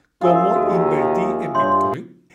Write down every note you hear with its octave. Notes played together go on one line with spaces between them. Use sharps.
F#2 F4 G#4 E5
D#2 F#4 A4
G2 C#5 E5 C6